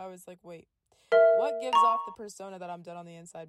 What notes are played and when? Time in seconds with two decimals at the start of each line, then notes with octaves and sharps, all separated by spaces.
1.12 A#4 E5
1.73 A#5 C#6